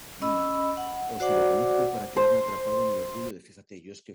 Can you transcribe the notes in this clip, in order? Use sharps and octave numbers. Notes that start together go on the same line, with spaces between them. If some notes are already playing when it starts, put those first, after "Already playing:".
C#4 D#5 B5 E6
F#5
F#4 C5 D5 F#5 D6
C5